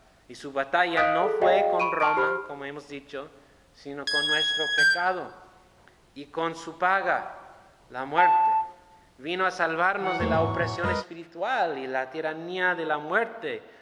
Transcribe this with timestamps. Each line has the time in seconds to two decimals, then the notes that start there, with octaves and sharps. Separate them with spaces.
0.97 D#5 F5 D#6 F#6 B6 D7
1.21 G#4 A4
1.41 F#4 G#4 D5 D#5 F5 G5
1.80 B5 C#6 D7 D#7
2.00 A5 C#6 F6 D7
2.17 G4 C5 B5 F6
4.07 G#6
4.78 G6
8.18 A5
10.01 E3 F#3 F#5
10.20 E2 A3 A#3 C5 C#6
10.34 E2 G#2
10.60 A2
10.84 F2 G#3 A#4 B4 D#5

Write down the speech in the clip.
Y su batalla no fue con Roma, como hemos dicho, sino con nuestro pecado y con su paga, la muerte. Vino a salvarnos de la opresión espiritual y la tiranía de la muerte,